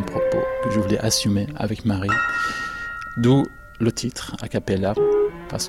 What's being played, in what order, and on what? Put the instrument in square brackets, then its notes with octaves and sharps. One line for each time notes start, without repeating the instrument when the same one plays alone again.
[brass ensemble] C5
[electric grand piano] E6 F6 A#6
[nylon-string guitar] G#4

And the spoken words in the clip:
propos que je voulais assumer avec Marie. D'où le titre, a cappella, parce